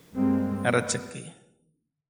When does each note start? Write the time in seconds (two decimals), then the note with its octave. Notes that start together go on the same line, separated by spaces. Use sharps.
0.14 G2 G3 G#3 A#3 C4
0.69 B3